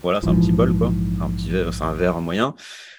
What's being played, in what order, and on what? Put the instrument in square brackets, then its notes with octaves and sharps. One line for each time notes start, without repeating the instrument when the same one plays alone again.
[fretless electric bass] A#1 G#2 E3 F3